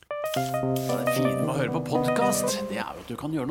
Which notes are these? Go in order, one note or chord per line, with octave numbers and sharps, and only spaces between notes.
D5
D#5
C3 F5
D#5
C3
B3 D5
D#5
C3
D5
D#3
B3
B3 D#5
D#5
G3 D#5
D5
B4
G#3 C5